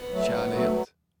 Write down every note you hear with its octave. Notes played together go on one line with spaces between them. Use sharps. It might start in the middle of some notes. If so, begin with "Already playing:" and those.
Already playing: B3
F#3 A3
G#2 B3
B3
F#3 A3